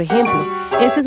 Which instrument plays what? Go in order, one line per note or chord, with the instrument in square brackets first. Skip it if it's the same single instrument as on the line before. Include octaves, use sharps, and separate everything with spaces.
[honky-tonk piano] A#3 G4 F#5
G3 F#4 C#6 D7
G4 G#4 C#5 E5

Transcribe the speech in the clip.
ejemplo. Este es